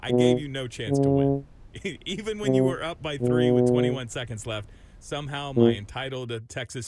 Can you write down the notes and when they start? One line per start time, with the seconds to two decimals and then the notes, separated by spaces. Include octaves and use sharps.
0.09 B2
0.88 C#3
2.44 C3
3.22 B2
5.56 A#2